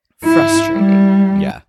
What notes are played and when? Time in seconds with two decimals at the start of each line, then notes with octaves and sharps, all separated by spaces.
0.24 E4
0.77 G3